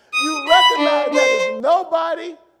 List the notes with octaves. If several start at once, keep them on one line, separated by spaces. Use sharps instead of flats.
D#6
B5
D4
C5